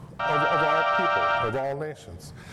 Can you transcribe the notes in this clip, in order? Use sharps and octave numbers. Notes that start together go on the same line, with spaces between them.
D5 E5 F5 G5 A#5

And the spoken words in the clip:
of, of all people, of all nations.